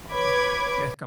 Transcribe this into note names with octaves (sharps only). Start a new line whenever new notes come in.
B4 C#5 B5 D6 G#6